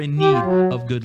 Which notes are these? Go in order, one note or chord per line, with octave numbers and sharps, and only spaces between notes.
G4
F4
F#3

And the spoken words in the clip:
in need of good